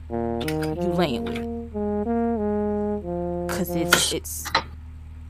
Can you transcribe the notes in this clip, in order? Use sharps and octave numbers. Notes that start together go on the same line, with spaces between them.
A#2
D#3
F3
A#3
G#3
A#3
G#3
F3
F3